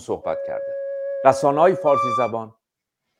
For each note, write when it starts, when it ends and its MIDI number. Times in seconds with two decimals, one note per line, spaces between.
0.23 2.13 73
1.86 2.28 86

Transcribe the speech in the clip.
صحبت کردن رسانه های فارسی زبان